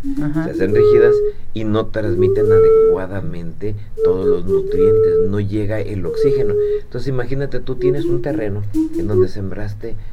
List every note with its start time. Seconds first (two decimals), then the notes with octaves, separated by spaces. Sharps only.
0.04 C#4
0.16 D4
0.34 D#4
0.53 E4
0.68 A4
0.72 G#4
2.04 F4
2.15 F#4
2.25 G4
2.35 G#4
2.44 A4
3.97 A4
4.22 G#4
4.48 G4
4.68 G#4
4.74 A4
6.06 A#4
6.15 A4
6.25 G#4
7.78 F#4
7.97 E4
8.04 F4
8.29 D#4
8.74 D#4
8.94 E4
9.12 F#4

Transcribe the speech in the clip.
se hacen rígidas y no transmiten adecuadamente todos los nutrientes, no llega el oxígeno. Entonces imagínate, tú tienes un terreno en donde sembraste